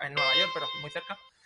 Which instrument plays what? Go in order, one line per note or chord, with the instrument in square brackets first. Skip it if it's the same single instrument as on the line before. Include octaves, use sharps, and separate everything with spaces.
[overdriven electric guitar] C5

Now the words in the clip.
en Nueva York, pero muy cerca,